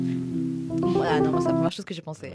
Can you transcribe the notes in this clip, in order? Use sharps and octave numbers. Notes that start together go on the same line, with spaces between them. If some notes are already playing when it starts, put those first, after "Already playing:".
Already playing: C3 F3
C3 E3
C3 E3 E4
F4
G4
E3 A4
C3
G4
F4
C3 E3 E4